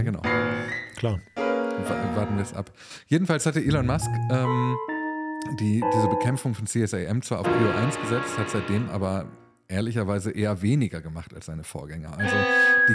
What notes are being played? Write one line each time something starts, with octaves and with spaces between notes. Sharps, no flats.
G#1 A#2 B4 F6 A#6 C7
A#6 B6
A#3 C#4 G#4 A#4 B4
E1 A#3 D#5
D2 G#2
A#2 G#5
A4 B5 C6
D#4 A#5 A6
D#4 B4 C5 G#5 A5 B5
A#1 B2 G#3 C#4 D4 F4 A#4 D#5
B3 C4 G#6